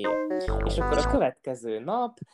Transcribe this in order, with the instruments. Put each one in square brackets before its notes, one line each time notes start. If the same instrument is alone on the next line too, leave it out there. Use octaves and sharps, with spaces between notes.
[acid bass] D#4 [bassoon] C5
[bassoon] F#3
[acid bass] G1 [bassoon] A2
[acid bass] G1
[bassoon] B3
[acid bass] A1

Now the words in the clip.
Okay. És akkor a következő nap